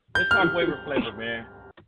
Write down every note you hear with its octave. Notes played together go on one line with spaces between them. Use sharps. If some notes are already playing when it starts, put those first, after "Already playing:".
G6
F6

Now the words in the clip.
Let's talk waiver flavor, man.